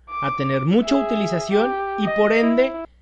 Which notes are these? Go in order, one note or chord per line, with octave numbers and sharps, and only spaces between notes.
D6
G#4 E5
G4
D#5
E4